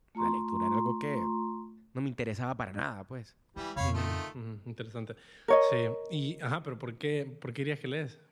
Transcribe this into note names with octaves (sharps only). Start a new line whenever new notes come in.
A3 F4 A#5 C6 C#6
E3 G3 G#3
F2 C#3 C#5 F5 B5
D#3 A3 F4
A#4 C#5 D#5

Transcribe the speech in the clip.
la lectura era algo que no me interesaba para nada, pues. interesante. Sí. Y, ajá, pero ¿por qué, por qué que lees?